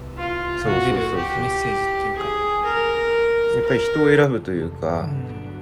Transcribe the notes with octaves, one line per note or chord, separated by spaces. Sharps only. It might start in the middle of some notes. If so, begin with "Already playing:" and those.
F4
F#4
G4
G#4
A#4
A#4